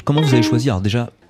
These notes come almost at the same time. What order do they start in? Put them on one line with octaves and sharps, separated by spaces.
A#4 G#4 G4 D#4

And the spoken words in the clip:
comment vous avez choisi? Alors déjà